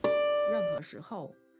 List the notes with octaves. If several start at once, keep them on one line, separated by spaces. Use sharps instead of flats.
D5